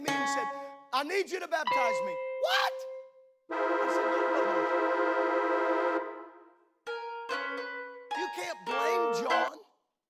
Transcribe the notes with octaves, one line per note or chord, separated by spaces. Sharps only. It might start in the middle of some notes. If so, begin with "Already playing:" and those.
C#4
C5 B5
E4 F4 G#4 A#4 C5 E5
A#4 G#5
C#4 E4 B4 C5
B4
G#5 A#5
A#3 A4 A#4
E4 C5 F#5 C6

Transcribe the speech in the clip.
me and said, I need you to baptize me, what? I said, go to Brother Marshall. You can't blame John